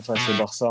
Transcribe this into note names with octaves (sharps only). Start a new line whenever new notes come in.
B2
A2